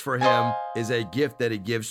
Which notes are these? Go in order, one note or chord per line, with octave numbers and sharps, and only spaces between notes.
C5 D#5 F5 G#5